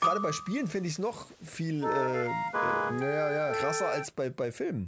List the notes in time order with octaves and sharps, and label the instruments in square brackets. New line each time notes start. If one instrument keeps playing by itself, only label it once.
[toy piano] D6 D#6
[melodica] D#4 [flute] A4
[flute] A4 [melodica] F5
[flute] A#5
[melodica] G#3 A#3 B4 [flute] G#4
[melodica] G5
[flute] A4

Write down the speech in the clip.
Gerade bei Spielen finde ich es noch viel äh, äh, Ja, ja. krasser als bei, bei Filmen.